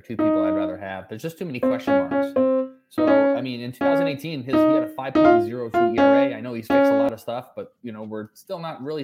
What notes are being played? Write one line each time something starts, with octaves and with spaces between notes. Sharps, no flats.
D#4
C4
C#4
C#4
C4
D#4
C#4
C#4
D#4
D#4
F4
F4
C#4
C#4